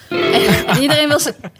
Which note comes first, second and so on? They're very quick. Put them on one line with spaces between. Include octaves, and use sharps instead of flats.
F4 C5 A4 G4 E5